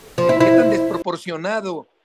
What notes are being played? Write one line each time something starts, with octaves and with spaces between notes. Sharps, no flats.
F3
E4
E4